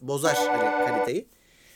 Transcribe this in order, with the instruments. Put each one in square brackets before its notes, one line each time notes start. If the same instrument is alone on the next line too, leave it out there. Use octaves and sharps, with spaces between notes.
[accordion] D4 B4 F#5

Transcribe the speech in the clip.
bozar hani kaliteyi.